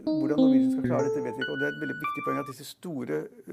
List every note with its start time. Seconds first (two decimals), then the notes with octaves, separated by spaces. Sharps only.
0.07 D#4
0.38 C4
0.84 B2
0.99 A4
1.41 F#6
2.04 D6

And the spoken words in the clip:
hvordan Norwegian skal klare dette, vet vi ikke. Og det er et veldig viktig poeng at disse store